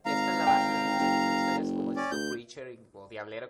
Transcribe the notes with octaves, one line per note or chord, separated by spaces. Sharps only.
G#1 F5 A#5
G5
F#1
C#4 D5
D2 G6